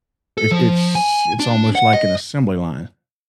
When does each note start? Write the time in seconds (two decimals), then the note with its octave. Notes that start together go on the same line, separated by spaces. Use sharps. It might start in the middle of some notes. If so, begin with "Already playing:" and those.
0.38 A4
0.52 F3
0.95 G#5
1.40 D4
1.75 F#5
1.93 D#5